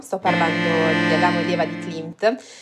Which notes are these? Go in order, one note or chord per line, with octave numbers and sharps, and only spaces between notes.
A2 F3 D4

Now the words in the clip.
sto parlando di Adamo ed Eva di Klimt